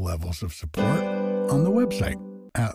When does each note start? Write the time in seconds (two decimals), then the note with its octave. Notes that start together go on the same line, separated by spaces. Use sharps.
0.77 G3 B3 D4 B4 C5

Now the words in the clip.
levels of support on the website at